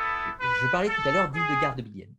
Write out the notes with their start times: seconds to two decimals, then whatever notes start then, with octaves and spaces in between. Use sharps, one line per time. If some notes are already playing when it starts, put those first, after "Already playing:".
Already playing: B3 E4 A4
0.40 B4
0.88 A4
1.34 G#4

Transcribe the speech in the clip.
je parlais tout à l'heure d'Hildegarde de Bingen.